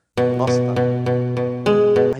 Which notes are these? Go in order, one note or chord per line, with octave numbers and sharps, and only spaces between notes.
B2
B2
B2
B2
B2
G#3
B2